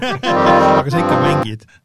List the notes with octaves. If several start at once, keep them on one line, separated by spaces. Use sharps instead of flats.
G4
F2 D#3 G3 C4 F4
G4
F4
G2 F3 C4 F4
D#4
F4